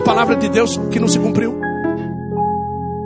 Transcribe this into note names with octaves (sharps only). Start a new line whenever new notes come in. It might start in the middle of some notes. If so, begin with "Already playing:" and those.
Already playing: B4
G4
C#4
D4
E4